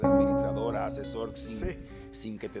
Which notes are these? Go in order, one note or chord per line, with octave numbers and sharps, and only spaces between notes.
C2 C#4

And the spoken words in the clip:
de administrador a asesor sin, sin que te